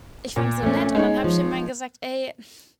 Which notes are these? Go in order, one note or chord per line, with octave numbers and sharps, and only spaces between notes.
A#2
A3 C4 C#4
G#3 D#4 C#5
F3